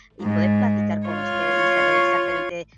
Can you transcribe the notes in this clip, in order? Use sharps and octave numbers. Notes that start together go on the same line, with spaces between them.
G#2
F4 C#5